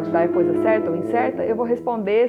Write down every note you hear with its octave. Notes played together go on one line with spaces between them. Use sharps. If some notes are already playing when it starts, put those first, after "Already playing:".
Already playing: G#2 E4
F4
G#2 F4
E4
G2
A2
F2
E2
F2